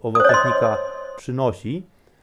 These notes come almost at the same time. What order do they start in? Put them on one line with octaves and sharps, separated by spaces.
D#6 C5 C#5 D#5 C6